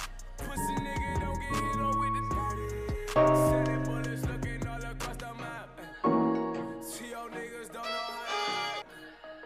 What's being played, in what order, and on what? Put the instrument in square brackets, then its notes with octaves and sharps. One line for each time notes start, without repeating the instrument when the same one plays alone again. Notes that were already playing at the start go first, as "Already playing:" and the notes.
[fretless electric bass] F#2 D3 G#3 [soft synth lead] A#5
[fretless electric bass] E1 E2 G3
[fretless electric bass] A2 D3 G#3 [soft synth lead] C#6
[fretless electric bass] A2
[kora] C3 D#4 C#5
[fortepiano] E3 A#3 C#4 F#4 C#6
[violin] E5
G#4 D5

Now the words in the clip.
Pussy nigga don't get hit on with the 30. Setting bullets looking all across the map. See, T.O. niggas don't know how to act.